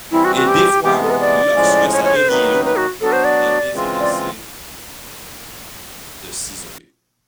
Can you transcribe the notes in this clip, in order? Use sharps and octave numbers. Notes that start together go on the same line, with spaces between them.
E3 G3 C4 E4
F#4
F#4
G4
C3 E3 G#3 B3 G4
A4
B4
D5
A2 F3 G#3 C#4
C#5
C#5
C5
D#3 F#3 A#3 D#4 B4
B4
F#4
F#3 B3 D4 F#4 A4
C5
D5
C#3 E3 G#3 C4 F4
D5